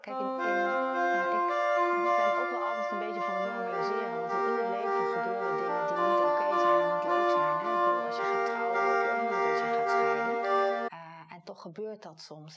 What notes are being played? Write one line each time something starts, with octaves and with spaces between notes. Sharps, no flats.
C4
F4 C5 F5
C4
F4 C5 F5
F4
D5 F5
F4
D5 F5
F4
D5 F5
F4
D5 F5
A#3
G4 A#4
A#3
G4 A#4
A#3
G4 A#4
A#3
G4 A#4
D4
F4 D5
D4
F4 D5
D4
F4 D5
D4
F4 D5
A#3
G4 A#4 F5
A#3
G4 A#4 F5
A#3
G4 A#4 F5
A#3
G4 A#4 F5
A#3
G4 D5
A#3